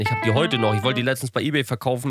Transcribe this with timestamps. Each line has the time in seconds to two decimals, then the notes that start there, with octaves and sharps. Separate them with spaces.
0.06 A4
0.22 E4
0.36 A3
0.51 G4
0.83 G#3